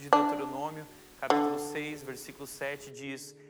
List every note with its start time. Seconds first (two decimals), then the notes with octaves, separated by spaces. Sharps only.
0.13 D4
1.30 D3